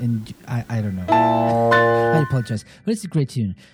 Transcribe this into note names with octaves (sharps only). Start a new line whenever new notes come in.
A#2 E4 A5
C6 F#6 A6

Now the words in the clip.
And I, I don't know. I apologize, but it's a great tune.